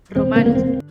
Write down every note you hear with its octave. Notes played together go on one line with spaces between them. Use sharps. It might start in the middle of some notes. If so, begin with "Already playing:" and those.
E1 C4
D2 D3 A#3
A#3
E1 C4